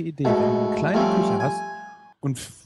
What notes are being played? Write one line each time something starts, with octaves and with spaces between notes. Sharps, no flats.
G#2 B2 A3
F3 G3 A3 C4 C#4
G#5